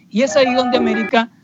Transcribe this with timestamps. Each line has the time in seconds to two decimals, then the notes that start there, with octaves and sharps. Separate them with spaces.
0.27 D#5 G5 A6
0.46 F#5 D#6
0.73 D#4 F#4 G4
0.94 G#6 B6 D7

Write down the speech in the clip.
Y es ahí donde América